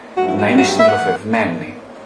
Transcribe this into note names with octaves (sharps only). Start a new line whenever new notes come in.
G2 F#3 A3 F#4
E4
F#4
G4
F#4
G4
E5
F#5
E3 A3